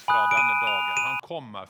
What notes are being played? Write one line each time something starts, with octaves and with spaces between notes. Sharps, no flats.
G#5 B5 D#6 F#6
D7
D#7
F7
D#7